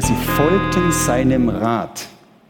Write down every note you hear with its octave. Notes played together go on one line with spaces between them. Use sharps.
E1 E2 B2 A5
G#3 D#4 F#4 C5